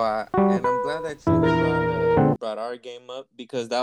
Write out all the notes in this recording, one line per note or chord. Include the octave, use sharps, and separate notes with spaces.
G3 F#4
B4
A#1 E2 E4
A#4
A#2 D3 G#3 B3 C4 F#5